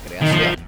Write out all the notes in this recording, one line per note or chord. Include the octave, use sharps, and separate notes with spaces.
D#3
F3